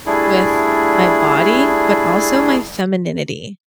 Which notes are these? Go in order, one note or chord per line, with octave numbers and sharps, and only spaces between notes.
G3 A3 D4 E4 G#4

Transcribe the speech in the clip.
with my body, but also my femininity.